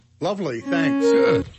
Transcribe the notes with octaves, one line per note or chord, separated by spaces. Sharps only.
C#4
A#4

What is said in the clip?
Lovely, thanks. Good.